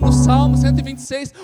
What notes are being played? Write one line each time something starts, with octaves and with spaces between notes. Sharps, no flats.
C#2 C#3 B3